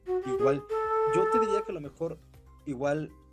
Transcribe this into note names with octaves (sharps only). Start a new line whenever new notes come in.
F#4
G4
G#4
A4